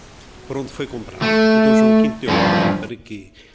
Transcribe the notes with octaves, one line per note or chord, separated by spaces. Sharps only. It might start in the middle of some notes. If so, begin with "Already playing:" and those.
A3
G2 F3